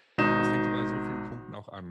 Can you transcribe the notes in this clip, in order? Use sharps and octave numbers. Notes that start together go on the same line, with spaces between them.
G#1 B2 D#4 E7